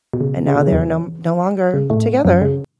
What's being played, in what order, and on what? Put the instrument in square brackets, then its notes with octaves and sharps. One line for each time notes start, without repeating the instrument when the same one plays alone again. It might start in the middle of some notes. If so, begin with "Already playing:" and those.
[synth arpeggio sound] B2
C#3
C#3
B2
C#3
F#3
E2 E3
C#3
A2 A3
F#2 F#3
C#3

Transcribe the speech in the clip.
and now they are no no longer together.